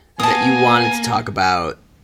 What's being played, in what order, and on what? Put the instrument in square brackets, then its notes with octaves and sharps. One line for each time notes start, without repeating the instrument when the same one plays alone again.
[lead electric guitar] A#3 [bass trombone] B3 [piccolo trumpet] G#5 [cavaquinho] A5 D#6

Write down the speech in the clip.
that you wanted to talk about